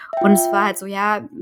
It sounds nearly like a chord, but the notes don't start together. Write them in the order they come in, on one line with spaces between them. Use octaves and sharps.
E5 G5 F4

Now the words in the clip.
Und es war halt so, ja,